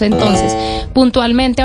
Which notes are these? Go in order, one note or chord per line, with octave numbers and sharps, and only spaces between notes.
E2
A#2
F#3
A2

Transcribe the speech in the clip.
Entonces, puntualmente